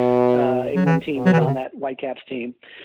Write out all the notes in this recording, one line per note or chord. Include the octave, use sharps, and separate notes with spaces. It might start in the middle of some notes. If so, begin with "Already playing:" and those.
Already playing: B2
F#3
E3
B2
F#3
E3
D#3
C#3